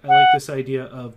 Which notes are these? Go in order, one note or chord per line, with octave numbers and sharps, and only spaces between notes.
F#5